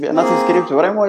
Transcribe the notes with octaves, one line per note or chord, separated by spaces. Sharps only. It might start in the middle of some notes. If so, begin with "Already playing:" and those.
A#3 C4 G#4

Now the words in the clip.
بأن NativeScript vraiment elle